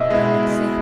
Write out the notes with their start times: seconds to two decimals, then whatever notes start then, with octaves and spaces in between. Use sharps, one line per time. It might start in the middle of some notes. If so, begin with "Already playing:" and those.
Already playing: B2 D#5 E5
0.10 G#3 B3 E4